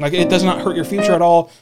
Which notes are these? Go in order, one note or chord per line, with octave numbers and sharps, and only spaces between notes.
A#2 F3 C4 D#4 D5
G#3 D#5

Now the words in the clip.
Like it does not hurt your future at all.